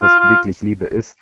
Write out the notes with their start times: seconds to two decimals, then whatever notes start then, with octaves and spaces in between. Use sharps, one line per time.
0.02 F4
0.19 F4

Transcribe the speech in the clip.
was wirklich Liebe ist,